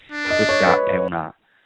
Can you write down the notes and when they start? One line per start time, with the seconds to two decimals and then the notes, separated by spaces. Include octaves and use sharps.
0.12 D4
0.30 D#5
0.49 C#5
0.67 B4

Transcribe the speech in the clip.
questa è una,